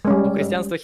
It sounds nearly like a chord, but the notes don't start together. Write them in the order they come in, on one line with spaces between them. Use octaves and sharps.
G#3 C#4 G3